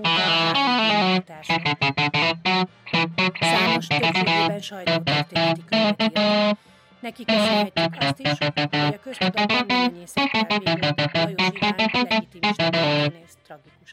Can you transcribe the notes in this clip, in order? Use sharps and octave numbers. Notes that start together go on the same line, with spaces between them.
E3
F#3
E3
C#4
B3
A3
G#3
F#3
E3
D3
C#3
D3
D3
E3
F#3
E3
F#3
E3
F#3
E3
D3
E3
F#3
E3
E3
C#3
D3
E3
A3
G#3
A3
G#3
A3
G#3
A3
G#3
E3
C#3
D3
D3
D3
D3
F#3
G#3
A3
B3
B3
C#4
A3
G#3
E3
D3
D3
E3
F#3
G#3
A3
B3
A3
G#3
E3
E3
D3